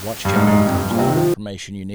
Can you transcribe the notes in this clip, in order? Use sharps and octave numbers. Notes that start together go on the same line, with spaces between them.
G2
G#2
G#2
G2
F2
G2
A#2
C3
D#3
F3